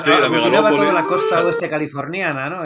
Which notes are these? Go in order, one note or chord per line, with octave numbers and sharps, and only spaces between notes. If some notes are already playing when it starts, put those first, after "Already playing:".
A4
F4
D#4
D4
D4
D#4
G4
A4
A#4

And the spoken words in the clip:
Sí, la toda la costa oeste californiana, ¿no?